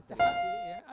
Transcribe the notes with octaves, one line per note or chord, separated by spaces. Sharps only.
F5